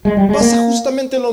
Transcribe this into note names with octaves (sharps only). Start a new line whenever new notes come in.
G#3
G3
G#3
A#3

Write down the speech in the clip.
Pasa justamente lo